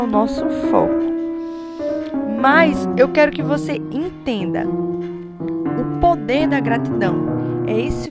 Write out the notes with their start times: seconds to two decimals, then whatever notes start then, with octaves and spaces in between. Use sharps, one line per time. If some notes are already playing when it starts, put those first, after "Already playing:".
Already playing: C4
0.13 C#4
0.37 D#4
0.63 E4
0.76 D4
0.88 E4
1.79 D4
1.89 D#4
2.14 C#4
2.38 C4
2.52 F#3
2.64 F#3
2.76 F#3
2.88 F3
3.39 D#3
4.40 E3
4.65 F3
5.40 E3
5.65 D3
6.34 D3
6.40 C#3
6.66 C3
6.91 A#2
7.03 D#3
7.27 B2